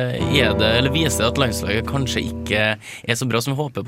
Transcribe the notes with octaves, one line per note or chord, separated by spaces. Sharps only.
E2 A#2 E3 G3 D5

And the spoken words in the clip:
eh, det, eller viser det at landslaget kanskje ikke er så bra som vi håper